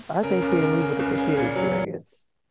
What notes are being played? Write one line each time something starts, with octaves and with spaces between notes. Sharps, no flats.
C#3 A#4
C#2
A#4
C#2
C#3
C#2
C#3
A#2
F#3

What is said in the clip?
I think she didn't leave with it because she ain't serious.